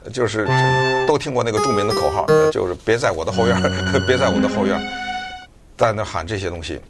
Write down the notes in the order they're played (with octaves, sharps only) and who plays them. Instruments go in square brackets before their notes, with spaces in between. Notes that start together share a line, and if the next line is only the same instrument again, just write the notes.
[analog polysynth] C3 [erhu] A5
[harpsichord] G#4
G4
D#3
[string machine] F#2 F#6
G#3 C4
F#5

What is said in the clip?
就是都听过那个著名的口号，呃，就是别在我的后院，别在我的后院，在那喊这些东西。